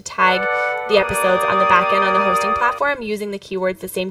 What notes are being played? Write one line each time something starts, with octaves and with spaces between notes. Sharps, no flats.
A4 B4 D5 F#5
A#3 G4 D5 D#6